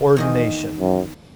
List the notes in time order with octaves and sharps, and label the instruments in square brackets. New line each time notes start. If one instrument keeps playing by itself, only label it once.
[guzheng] E2 D#3 D#5
[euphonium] F#2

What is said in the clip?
ordination.